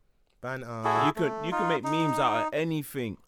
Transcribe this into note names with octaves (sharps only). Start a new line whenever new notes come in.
E4 F#4 G#4 A4
A3
D#4 F4
D#4